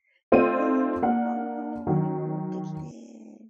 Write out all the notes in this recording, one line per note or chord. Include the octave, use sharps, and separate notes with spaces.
A3 C4 F4 D5 D#5 D#7
A#3 D4 F#5
D#3 F#3